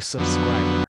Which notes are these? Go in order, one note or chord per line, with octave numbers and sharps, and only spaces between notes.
F2 D3 F#3 B3